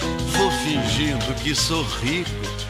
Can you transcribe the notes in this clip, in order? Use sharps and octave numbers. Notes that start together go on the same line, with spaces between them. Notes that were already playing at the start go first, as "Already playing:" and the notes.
E3 B3
B3 G#5 A5 A#6
F#1 D2